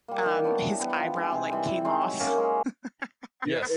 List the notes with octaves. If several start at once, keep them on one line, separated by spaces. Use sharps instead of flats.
G3 A#3
D#3
F#3 B3 D4
E3
G3 B3
F3
G#3 C4 D#4
C3
E3 G3
E3
G#3 C4 D#4
F#3
A#3 C#4
G#3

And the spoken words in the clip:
um, his eyebrow like came off? Yeah, Yes.